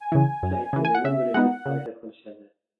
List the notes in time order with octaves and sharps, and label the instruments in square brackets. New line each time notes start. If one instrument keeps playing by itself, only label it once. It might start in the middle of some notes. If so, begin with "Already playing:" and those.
Already playing: [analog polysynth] G#5
C#3 E3
F#2
C#3 E3
G#5
F#5
C#3 E5
G#3 B3 D#4 F#5
C#3